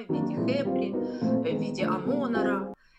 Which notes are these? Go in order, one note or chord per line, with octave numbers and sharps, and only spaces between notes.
D#3 F#3 A#3 D4
A#2 F3 G#3 C4 E4
G3 C4 F4
B3 D#4 F#4 A#4
A#2 F3 A3 C4
D#3 G#3 B3
D3 F3 A3
B2 G3 A#3
G3 C4 F4 G#4